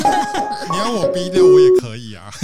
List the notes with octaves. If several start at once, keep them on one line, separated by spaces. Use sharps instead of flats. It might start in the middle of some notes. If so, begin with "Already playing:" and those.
G#5
G#5
C#6
C#5
F#4